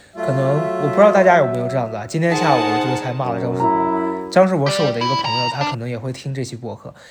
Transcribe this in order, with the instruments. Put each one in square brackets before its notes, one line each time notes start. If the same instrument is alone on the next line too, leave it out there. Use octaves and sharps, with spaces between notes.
[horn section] F#3 E5 [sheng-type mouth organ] A3 F4
[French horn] D#4 [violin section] G#4 A#4 C5 [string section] F#5 [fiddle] A5
[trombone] F#2
[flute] E4 [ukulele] A#5
[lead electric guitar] G4 D5
E4
D#3 A#5
D4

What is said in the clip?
可能我不知道大家有没有这样子啊。今天下午我就才骂了张世博，张世博是我的一个朋友，他可能也会听这期播客，